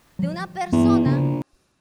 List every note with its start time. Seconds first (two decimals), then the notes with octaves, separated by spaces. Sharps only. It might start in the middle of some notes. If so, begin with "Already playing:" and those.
0.19 F3 F#3
0.72 E2 G2 A#3 B3
1.06 A#1 C#3